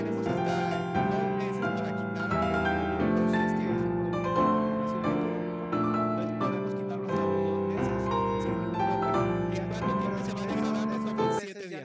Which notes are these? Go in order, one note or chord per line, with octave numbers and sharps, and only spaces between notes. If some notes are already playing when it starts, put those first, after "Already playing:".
Already playing: A2 E3 G3 A#3 D4 A#4
D2 C3 F3 F5
G5
F5
G5
F5
D2 C3 G3 G4 G5
A2 E3 G3 F5 F6
F6
E2 E3 G3 E5 E6
F5 F6
F5 F6
G5 G6
C3 F3 A3 D4
A5 A6
C2 A#2 F3
D5 D6
C5 C6
D2 D3 A3 C4 C5 C6
D2 D3 F3 A#3 D4 D5 D6
A#2 A3 D4 E6
D6
E5 E6
C3 G3 D4 D5 D6
G2 E3 G3 C5 C6
C2 A#2 G3 C4
C6
A#4 A#5
A2 F3 C4
A5
G4 G5
E5 E6
C2 A#2 F3 D5 D6
D2 C3 G3 C5 C6
D2 D3 A3
C3 E3 A4 A5